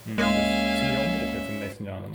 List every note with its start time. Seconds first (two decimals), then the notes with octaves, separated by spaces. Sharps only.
0.18 C#2 G#3 A#3 C#4 E5 F5 G#5